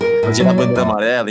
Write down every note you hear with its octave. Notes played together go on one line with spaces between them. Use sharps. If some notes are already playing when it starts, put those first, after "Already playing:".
A#4
A2
F#3
D5
F#2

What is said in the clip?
para gerar bandeira amarela.